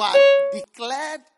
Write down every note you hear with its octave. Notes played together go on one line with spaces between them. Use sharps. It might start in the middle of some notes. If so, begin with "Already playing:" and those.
C#5